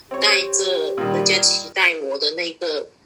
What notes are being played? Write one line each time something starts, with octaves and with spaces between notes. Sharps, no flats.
C4 G4 C#5
A#2 D#3 G3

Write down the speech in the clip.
带着人家期待我的那个、